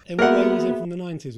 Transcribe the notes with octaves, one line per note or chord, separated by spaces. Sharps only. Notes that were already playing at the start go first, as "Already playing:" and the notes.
A#3 B3 F#4 G#4 A#4 E5 F#5